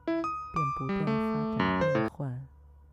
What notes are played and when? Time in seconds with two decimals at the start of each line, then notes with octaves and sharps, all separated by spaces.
0.08 E4
0.24 D#6
0.56 D6
0.89 G3
1.07 A3
1.60 F#2
1.81 C5
1.95 A2